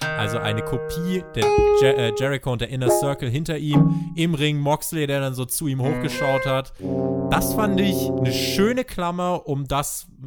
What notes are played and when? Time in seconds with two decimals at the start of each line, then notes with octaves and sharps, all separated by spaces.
0.01 D#3
1.42 G#4
2.86 F4 G#4 D#5 G#5
3.73 D#3 F3 C#4 G#5 C#6
5.84 B2
6.15 C5
6.81 F#2 C3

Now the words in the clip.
Also eine Kopie der Jer äh, Jericho und der Inner Circle hinter ihm. Im Ring Moxley, der dann so zu ihm hochgeschaut hat. Das fand ich eine schöne Klammer, um das,